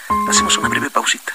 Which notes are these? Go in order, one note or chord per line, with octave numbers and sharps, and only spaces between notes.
G#3 C6
G#3
C#6
G#3
A#2 C6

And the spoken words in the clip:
hacemos una breve pausita.